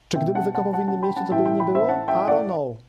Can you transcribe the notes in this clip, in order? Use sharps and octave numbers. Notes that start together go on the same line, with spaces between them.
B2 E5 G5
F#5 A5
F#5 A5
F#5 A5
F#5 A5
G5 B5
F#5 A5
A2 E3 E5 G5
E5 G5
G5 B5
C5 E5
F#5 A5
E5 G5
D5 F#5